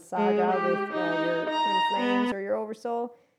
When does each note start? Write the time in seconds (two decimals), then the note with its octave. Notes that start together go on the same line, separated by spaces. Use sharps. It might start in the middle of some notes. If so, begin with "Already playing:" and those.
0.16 G#3
0.50 G4
0.92 D#4
1.50 A#5
1.99 B3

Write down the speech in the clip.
saga with uh, your twin flames or your oversoul.